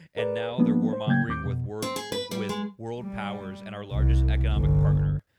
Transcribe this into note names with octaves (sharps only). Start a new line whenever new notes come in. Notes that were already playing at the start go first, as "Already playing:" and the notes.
G#4 A#4 B4 D5
F3 G3 A#3 B3 D4
C5
C#3 F#3 A#3 G5 G6 G#6
D#2 C4 D6 G6
F2 B2
C4
G#4
B4
G3
G#3
G3
C2
G1